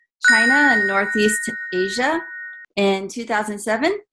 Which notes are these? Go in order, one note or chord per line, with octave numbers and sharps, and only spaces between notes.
F#6 A#6